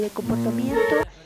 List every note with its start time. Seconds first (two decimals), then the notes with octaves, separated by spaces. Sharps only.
0.25 A#2
0.72 A4 A#4 C#5